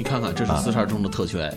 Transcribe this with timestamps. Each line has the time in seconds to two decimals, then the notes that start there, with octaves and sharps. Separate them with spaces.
0.05 C#4 G#4
0.36 G3 F#5
0.62 E3 A3 E5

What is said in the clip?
你看看，这是四十二中的特权。